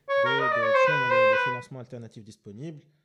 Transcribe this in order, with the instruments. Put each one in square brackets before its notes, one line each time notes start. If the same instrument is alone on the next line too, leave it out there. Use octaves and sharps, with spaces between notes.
[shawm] C#5
A#4
D#5
D5
C#5
C5
B4
C5
B4